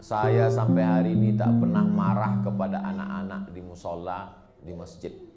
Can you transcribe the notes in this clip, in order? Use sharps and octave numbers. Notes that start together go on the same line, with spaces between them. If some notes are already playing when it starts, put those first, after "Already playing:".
A#2 G4
F3 C4
A#2 G#3
A#3
F3
G#3
A#2 G3
G3